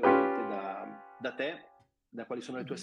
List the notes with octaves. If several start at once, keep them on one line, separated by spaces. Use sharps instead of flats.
C#4 F4 G4 B4